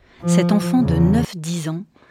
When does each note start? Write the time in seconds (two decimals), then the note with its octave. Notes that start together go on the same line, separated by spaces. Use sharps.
0.23 F3
0.77 E2 C#3